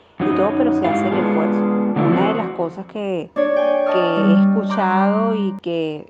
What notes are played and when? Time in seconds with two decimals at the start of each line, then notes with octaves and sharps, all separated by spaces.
0.20 F#2 F#3 D#4
0.84 G#2 E4 G4 F5
1.11 G#3 B3 D4 F4 G#4
1.96 D3 F#3 A3 E4 D5
2.10 F3 C4 F#4 C5
3.36 D4 C#5 D5
3.56 G5 G#5
3.86 D#5 A5 C#6 D#6 F6
4.16 G3
4.69 A#5 C6 D6 F#6 G6
4.91 A#5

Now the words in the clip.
y todo, pero se hace el esfuerzo. Una de las cosas que, que he escuchado y que